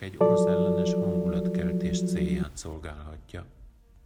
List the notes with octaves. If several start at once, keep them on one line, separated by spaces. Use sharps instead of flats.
F3 F#3 A4 D5